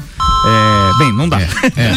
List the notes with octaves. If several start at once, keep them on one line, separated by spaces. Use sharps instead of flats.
C6 E6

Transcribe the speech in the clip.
É, bem, não dá. É.